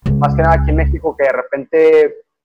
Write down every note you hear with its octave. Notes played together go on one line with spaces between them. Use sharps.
C#2